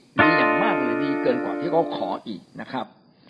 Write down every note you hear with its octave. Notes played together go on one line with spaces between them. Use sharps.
D4 F4 A4 D#5 C6